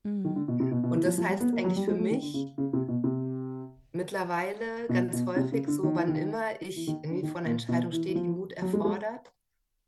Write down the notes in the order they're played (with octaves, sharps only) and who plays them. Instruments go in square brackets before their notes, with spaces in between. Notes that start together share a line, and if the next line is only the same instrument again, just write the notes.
[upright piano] D#3
D3
B2
C3
B2
B2
E3
F3
F3
G3
B3
A#3
F#3
G3
G#3
A3
D#3
D3
C#3
C#3
C3
B2
C3
B2
B2
C3
C#3
D3
D#3
E3
D#3
E3
D#3
D3
D#3
A#2
B2
E3
E3
F3
F#3
G#3
G#3